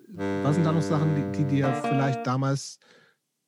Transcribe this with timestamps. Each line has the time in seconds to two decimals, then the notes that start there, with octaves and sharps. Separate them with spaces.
0.17 G2
1.64 D3 A#3
1.84 A#3